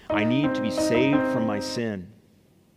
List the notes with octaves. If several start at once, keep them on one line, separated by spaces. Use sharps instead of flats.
D#4
C4
D#4
D#4
C4